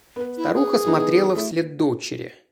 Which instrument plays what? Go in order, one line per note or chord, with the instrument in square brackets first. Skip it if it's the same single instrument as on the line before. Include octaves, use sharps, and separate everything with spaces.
[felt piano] B3 B4
[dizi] E4
G#4
[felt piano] E3 B3 D#4
A3 E4